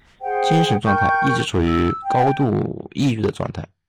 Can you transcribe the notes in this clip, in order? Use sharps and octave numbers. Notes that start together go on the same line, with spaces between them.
G#4 C5 F#5 G5
A#4 G5 C#6 G6
E6
G5